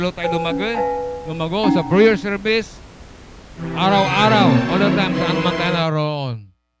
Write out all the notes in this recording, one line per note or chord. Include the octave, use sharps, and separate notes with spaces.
B4 C5 G#5
C#4
B4 E5 F5 G#5 A5
C#4 D#4 F#5 G5 A#5
C3 E3
C#3 B4 G5 D#6 G6 C7
B2 A#3 C4 C#5 G5 A5
D#3 F#3 C4 E4 C#5
D#3 E3 E4 B4 C6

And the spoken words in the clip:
lo tayo lumago, lumago sa prayer service, araw-araw, all the time, saan man tayo naroon.